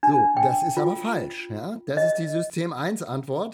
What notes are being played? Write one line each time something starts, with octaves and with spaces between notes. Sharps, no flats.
D4
G5
F4
D#5